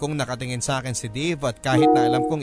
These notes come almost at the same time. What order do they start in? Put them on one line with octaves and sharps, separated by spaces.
D#4 A#4 F#5 F4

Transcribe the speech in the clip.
kong nakatingin sa akin si Dave at kahit na alam kong